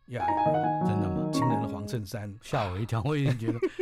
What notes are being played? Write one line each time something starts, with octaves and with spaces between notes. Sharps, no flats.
G#5
D#4 A#5
G#5
D#3 D#5
F#5
D#3 G#5
F#3
D#3
D#3
C#4 C#6
A#5
G#3 G#5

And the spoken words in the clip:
呀呀呀！真的吗？惊人的黄衬衫吓我一跳，我已经觉得